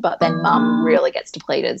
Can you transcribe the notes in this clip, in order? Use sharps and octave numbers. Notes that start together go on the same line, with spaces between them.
F3 D6
A#3 D4 C6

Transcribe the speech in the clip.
but then mum really gets depleted.